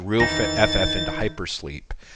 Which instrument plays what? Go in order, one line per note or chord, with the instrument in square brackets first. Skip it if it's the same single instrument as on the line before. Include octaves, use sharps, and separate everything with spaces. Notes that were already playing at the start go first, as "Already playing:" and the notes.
[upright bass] E2 [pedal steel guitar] D#3 E3 D#4 [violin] A6 [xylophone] A#6